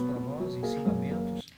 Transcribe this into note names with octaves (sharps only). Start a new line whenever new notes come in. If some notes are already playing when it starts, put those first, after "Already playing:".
Already playing: B2 F#3 B3
B3
F#3
A#3 G#4
F#2
A#3